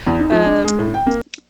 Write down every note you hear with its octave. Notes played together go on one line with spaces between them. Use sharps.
E2
D#4
F3
D4
G#3
A2
G5
A#3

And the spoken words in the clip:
uh,